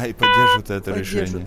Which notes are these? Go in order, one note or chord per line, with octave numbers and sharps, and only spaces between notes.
B4